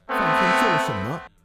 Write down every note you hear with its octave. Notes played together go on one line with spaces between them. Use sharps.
A3 B3 C4